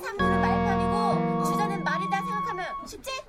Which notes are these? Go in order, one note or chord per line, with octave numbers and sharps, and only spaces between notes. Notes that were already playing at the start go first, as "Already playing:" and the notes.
E1 F#3 A#3 C#6 G#6
E3